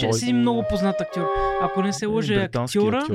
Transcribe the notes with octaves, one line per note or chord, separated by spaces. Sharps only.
D#5
G4 C#5